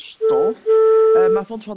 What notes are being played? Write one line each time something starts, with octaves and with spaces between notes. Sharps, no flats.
A4
A4